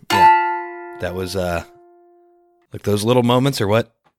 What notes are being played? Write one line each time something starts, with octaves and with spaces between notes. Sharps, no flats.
F4 A5 B5